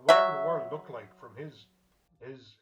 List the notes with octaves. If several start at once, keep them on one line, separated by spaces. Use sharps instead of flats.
F#3 E5